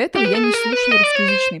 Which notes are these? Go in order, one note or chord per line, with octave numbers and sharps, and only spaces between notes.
G4
B4
A4
G#4
A#4
B4
D#5
D5
C#5
C5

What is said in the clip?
этого я не слушала русскоязычные